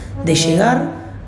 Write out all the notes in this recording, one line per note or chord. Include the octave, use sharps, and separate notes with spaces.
C#4
G#3
E3